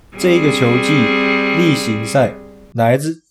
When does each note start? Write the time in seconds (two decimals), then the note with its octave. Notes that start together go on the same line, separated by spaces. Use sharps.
0.17 G3 C4 G#4